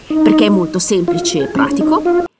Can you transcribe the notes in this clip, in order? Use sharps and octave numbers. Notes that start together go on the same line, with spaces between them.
D#4
F4
G#4
C#4
D#4
F4